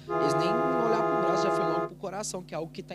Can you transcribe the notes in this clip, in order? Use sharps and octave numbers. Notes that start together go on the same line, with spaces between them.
E3 F4 G#4